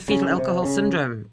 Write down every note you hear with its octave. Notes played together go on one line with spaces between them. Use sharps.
C#3
C3
C#3